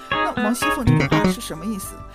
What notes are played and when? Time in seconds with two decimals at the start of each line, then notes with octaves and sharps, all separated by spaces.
0.12 D#4 G#4 C#5
0.37 B3
0.62 D#4 G#4 C#5
0.87 B2 D#3
1.00 C#3
1.11 D#3 G#3 D#4
1.24 F#3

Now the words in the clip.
那王熙凤这句话是什么意思？